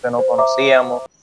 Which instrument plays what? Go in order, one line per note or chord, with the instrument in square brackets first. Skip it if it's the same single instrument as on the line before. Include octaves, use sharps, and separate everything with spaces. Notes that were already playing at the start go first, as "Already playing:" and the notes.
[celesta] C5
E5 A#5 D6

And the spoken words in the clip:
que no conocíamos,